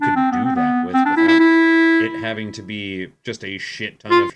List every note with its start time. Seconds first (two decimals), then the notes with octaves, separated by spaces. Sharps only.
0.01 D4
0.16 C4
0.32 B3
0.44 C4
0.56 B3
0.94 C4
1.06 D4
1.17 E4
1.28 E4
1.39 E4
4.11 F4